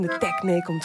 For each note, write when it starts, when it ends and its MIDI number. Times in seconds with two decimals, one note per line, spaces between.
0.06 0.15 64
0.06 0.15 72
0.06 0.15 89
0.06 0.15 92
0.20 0.40 76
0.20 0.40 79
0.20 0.40 87
0.41 0.65 78
0.66 0.80 82